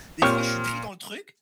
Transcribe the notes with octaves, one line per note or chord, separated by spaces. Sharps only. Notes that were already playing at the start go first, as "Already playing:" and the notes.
A#2 C4 G4 C#5 F6